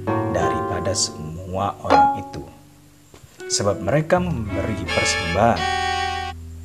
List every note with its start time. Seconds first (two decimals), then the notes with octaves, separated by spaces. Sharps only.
0.07 A2 A#3 F#4 A#4
0.40 F4 G4
1.90 C#4 D5 G#5
4.45 C#4 E4
4.86 A4 C#5 D5 G#5 F6
5.56 F#4 G4